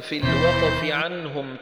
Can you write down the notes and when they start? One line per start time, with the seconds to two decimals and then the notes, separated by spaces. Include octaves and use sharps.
0.23 D#1 B2 E3 C5 G6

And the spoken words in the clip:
في الوقف عنهم